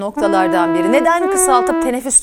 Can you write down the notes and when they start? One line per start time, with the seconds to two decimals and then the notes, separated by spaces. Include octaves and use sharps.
0.17 D4
0.22 E4
1.21 F#4
1.28 G4
1.35 F#4
1.70 E4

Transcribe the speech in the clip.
noktalardan biri. Neden kısaltıp teneffüs